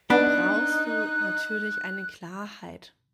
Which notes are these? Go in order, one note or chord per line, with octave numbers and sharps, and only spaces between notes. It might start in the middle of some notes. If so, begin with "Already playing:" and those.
B3 D4 D#4 F#6